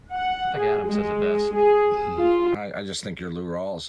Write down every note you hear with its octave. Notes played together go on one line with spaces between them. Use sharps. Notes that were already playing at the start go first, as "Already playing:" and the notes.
F#5
G#4
G#3
G#4
F4